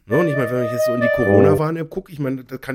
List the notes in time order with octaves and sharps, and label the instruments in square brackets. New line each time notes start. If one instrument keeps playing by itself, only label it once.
[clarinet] D5
D#5
D#5
D#5
D5
[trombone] G2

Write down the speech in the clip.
Ne? Und ich meine, wenn ich jetzt so in die Corona-Warn-App gucke, ich meine, da kann